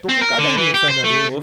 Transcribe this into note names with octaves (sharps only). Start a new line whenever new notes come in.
C4
A#4
D3
E3
G4
C5
A3